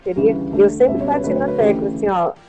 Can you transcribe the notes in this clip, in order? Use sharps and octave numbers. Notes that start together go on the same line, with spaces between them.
D2 C#3 E3 G3
D2 D3 A3
C#2 B2 G3 E5
C#5
B4
D2 D3 F#3 A3 B4
C#5
B4
D2 C#3 E3 A3 G4